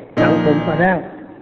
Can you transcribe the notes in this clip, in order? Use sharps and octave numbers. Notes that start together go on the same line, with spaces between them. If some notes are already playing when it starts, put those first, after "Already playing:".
A#2 F3 D#4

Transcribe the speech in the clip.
สังคมก็ได้